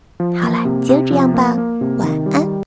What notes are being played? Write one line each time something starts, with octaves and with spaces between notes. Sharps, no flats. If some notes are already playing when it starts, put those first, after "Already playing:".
F3
A#3
C3
C3
F3
A#3
A#3
C3
D#3
G3